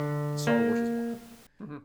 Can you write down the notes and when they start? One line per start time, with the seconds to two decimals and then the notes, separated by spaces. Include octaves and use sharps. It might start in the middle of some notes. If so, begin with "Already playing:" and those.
Already playing: D3
0.47 A#3